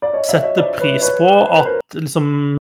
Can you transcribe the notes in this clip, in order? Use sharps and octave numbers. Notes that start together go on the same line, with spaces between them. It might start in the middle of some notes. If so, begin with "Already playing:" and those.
D5
C#5 D#5
D5 E5
C#5 D#5
C5 D5
B4 C#5
B4 C#5
C5
B4
A#4 C5